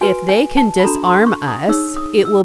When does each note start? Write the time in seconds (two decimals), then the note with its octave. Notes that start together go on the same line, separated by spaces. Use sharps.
0.01 F#4 B4 G#5
0.29 G#5
0.57 A5
0.79 B5
0.84 D4 F#4 A4 A#5
1.06 C6
1.26 C#6
1.48 D#6
1.68 D#4 G#4 C#5 E6
1.97 D#6
2.25 E6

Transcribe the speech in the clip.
If they can disarm us, it will